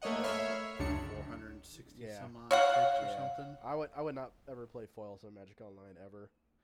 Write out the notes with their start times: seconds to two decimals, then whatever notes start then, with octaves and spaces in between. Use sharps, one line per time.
0.02 A3 A#3 C#5 D#5 F#5
0.24 C#5 E5 B5 F6 C7
0.79 C#2 F#2 D4 C#7
2.51 C#5 F5 F#5